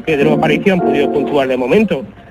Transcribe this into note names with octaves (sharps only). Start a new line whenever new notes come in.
D#3 A3 A#3 C#4 F4 C5
A#3 E4 F#4 A4 F5